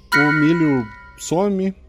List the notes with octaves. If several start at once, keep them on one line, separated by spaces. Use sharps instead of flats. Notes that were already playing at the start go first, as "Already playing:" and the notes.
B5 F6 F#6 A#6 B6 C#7